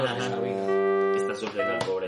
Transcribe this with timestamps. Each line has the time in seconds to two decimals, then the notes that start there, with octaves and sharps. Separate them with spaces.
0.02 G2
0.68 G4
1.59 A#2 E5